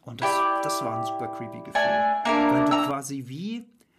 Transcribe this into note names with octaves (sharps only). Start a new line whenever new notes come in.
E4 G4 D5
A3 D4 G#5
A#3 D4 E4 A#4
A#5 E6